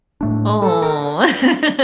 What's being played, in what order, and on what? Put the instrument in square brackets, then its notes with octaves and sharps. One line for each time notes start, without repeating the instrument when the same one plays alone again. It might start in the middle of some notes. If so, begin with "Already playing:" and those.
[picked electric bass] A2 A3 D4
[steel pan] A4
A#4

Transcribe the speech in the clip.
Oh,